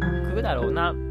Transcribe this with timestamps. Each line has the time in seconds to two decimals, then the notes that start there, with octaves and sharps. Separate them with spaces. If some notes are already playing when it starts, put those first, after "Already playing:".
0.02 F3 G#6
0.31 C#4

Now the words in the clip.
くるだろうなっ